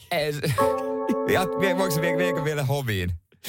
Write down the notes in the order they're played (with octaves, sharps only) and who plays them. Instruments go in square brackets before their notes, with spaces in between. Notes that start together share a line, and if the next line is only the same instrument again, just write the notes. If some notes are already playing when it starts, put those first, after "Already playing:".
[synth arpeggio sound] C4 A4 C#5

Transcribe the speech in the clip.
Ei se- Ja voiko se vie, viekö vielä hoviin?